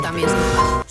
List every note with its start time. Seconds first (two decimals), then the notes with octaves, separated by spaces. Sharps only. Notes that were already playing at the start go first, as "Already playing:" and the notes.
Already playing: C#6
0.22 B2 G3 A#3
0.58 C6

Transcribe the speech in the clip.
también soy fan. O